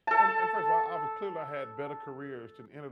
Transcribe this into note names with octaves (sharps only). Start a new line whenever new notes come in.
A4 A5